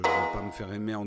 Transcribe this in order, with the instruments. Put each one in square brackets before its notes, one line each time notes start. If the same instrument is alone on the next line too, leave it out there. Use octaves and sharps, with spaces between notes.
[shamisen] E3 G#3 B3 [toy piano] F5 A#5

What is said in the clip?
vais pas me faire aimer en